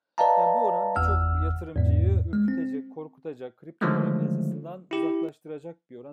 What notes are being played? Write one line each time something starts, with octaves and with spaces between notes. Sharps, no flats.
B4 D5 D#5 F5 A5 A#5
G1 E2 F#5 E6 F6
E2 G#2
G#3
C4
D3 D#3 F3 F#3 G#3 A3
E4 G4